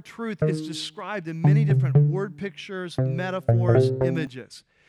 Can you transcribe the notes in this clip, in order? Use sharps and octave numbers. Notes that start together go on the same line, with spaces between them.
D#3
D3
C3
D3
C3
A#2
A#2
C3
C3